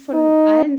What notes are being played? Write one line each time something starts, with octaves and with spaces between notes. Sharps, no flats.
D#4